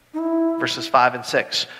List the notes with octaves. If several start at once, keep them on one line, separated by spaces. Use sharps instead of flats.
D#4
E4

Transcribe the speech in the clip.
Verses 5 and 6.